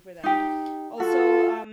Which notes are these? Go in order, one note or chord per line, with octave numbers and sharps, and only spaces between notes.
D#4 G4
F4 F#4 A4